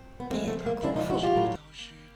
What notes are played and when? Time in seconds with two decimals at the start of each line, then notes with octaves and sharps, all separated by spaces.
0.20 B3
0.30 C#3 F3 G#3 A#3 C4
0.48 A3
0.66 A#3
0.83 C#3 F3 G#3 D4 E4
0.96 D#4 F4
1.10 E4 F#4
1.23 F4 G4
1.36 A2 F#3